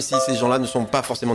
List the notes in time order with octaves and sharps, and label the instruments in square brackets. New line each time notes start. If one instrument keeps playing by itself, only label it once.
[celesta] C5 E5 D6